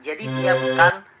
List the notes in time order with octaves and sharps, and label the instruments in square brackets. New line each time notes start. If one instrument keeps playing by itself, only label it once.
[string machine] C3 C5 G#6